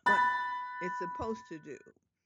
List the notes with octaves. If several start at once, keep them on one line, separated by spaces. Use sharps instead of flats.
B5 F#6 A6